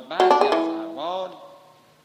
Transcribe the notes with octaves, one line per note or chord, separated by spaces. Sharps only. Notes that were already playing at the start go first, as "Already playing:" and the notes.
F#3
D4
G#4
E3